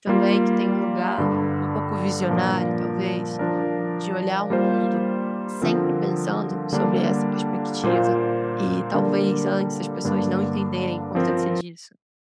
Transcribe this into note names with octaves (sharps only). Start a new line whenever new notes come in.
G3 A#3 F4
G2 D3 G3
A#2 F3 D4 A#4
F3 D4 A#4
G3 A#3 F4 C5
D3 F3 C4 F4 A#4
D3 G3 A#3 D4
A#2 A#3 F4 C5
D3 G3 A#3 D4 A#4
G2 D3 A#3 D4
F3 C4 A#4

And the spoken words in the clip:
também que tem um lugar um pouco visionário, talvez, de olhar o mundo sempre pensando sob essa perspectiva E talvez antes as pessoas não entenderem a importância disso.